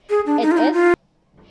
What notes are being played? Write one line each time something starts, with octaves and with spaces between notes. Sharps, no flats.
G#4
D4
D#4
F4
D#4
F4